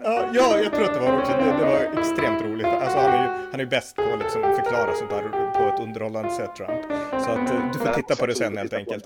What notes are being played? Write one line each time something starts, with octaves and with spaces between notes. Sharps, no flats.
F#4
E4
D#4
D4
D4
C4
C#4
C4
C4
D4
D#4
D#4
E4
E4
F4
F#4
G4
F#4
G#4
A4
G4
A#4
A#4
G#4
G#4
G4
G4
F4
D#4
D4
C4
C4
B3
C4
B3
A#3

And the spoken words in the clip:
Ja, ja jag, tror att det var också, det, det, var extremt roligt. Alltså han är ju, han är ju bäst på att liksom förklara sånt där på ett underhållande sätt, Trump. Så att eh, du får titta på det sen helt enkelt.